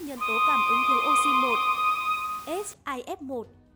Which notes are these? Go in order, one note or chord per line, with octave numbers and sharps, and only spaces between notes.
C6 D6 D#6